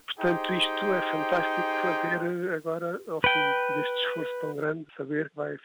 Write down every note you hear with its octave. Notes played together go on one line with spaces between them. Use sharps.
D#4 G4 G#4 C5 G5
B4 G5